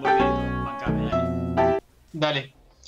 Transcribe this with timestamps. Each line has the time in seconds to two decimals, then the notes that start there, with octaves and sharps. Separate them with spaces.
0.05 G4 A4 G5
0.20 B1 B2 C#4
0.86 B1 D#3 A3
1.12 F2 B2 E5
1.57 E4 G4 A5